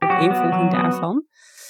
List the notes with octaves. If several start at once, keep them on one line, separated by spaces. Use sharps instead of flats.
G4
F#3 F#4
B3
F#3
B3